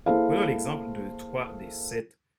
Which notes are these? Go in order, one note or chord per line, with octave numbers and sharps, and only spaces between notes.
A#3 E4 G#4 A4 C5 F5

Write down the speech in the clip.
Prenons l'exemple de trois des sept